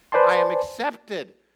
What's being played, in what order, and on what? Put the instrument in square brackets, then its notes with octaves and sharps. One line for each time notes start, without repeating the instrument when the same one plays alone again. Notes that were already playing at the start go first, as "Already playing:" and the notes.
[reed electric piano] B4 C5 D5 G#5 A5 C6